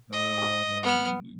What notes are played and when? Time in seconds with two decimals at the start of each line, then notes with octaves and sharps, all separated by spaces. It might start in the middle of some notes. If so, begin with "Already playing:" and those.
0.13 D#5
0.83 B3 F6